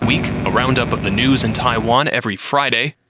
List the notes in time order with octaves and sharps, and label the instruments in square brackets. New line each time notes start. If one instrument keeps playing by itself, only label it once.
[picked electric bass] A1 D2 G2 B2